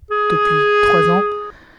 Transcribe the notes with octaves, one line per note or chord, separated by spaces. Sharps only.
G#4